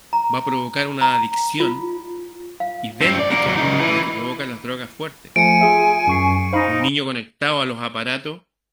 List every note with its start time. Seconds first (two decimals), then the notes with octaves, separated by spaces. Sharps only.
0.13 A#5
1.01 A#5
1.60 F4
2.60 F5
3.01 F#2 C4
3.19 D5
3.30 D4 A#4
3.45 D#2 F#3
3.57 C#3 D#4
3.80 E3 B4
5.36 F3 A3 G#5 C#7 D7
5.61 F4 G#4 E5
6.07 F#2 C#6 C7
6.53 D#4 C5 F5 B5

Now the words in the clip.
va a provocar una adicción idéntica a la que provocan las drogas fuertes. Un niño conectado a los aparatos